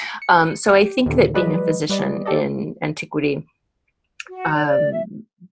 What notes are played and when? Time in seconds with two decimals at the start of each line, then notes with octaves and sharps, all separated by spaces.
0.22 C#7
0.81 G4
1.06 D#2 A#2 D3
1.34 F3 F#3 G#3 B4 D5 D#5
1.89 G3 B4 D5 D#5
2.26 G4 A4 D5 D#5
4.30 F#4
4.53 D5
4.65 D5
4.92 E5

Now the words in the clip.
um, so I think that being a physician in antiquity um,